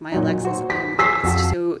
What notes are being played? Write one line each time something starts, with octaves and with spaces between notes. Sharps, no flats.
A#2 F#3 D#4
F#4 C5
B6
G#4 E6 B6 C7
F2 F#4 A5